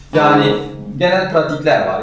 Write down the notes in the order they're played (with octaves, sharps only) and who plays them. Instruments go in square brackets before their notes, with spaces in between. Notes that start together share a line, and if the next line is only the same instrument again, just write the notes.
[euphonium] G#2 [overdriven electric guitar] E3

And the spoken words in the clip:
Yani genel pratikler var.